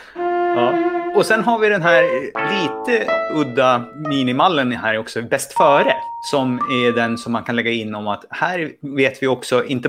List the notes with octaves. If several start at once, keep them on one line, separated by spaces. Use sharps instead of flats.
F4
C5
A2 C#4 A4
E5
D#5
A#5
D6